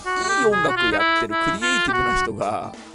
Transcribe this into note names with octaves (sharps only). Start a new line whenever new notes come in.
F#4
F#4
G4
G#4
F#4
F4
D#4
E4
E4
F4
G4
F#4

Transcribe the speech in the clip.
いい音楽やってるクリエイティブな人が、